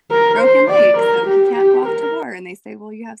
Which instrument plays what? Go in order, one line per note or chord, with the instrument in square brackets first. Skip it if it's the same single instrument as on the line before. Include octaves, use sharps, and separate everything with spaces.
[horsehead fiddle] A#4
C5
D5
A#4
G4
G4
A#4